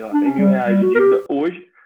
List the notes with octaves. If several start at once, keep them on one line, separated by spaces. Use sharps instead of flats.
D4
C#4
G3
G3
F#4
A#4
G4